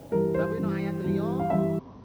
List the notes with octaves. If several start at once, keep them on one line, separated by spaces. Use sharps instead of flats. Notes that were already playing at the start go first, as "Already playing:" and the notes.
G2 E3 G3 A#4
C5
G2 E3 G3
G2 E3 G3
F5
G2 E3 G3 E5